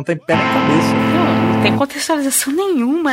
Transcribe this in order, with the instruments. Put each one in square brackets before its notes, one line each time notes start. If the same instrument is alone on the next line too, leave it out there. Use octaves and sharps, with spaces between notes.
[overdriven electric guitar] A2 C4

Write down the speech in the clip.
tem pé nem cabeça. Não, não tem contextualização nenhuma,